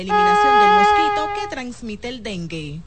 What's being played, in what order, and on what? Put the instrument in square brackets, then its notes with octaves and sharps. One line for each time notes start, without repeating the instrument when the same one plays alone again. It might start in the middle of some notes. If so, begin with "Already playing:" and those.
[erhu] G#4